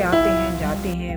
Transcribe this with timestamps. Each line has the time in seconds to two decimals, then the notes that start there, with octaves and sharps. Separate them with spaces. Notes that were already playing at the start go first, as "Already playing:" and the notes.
Already playing: A#2 F3 G#3 B3
0.12 E4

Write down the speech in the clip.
आते हैं जाते हैं